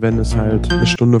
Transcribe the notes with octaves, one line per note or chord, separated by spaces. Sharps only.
A#1
A#2
A#1
F3 G6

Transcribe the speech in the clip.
wenn es halt eine Stunde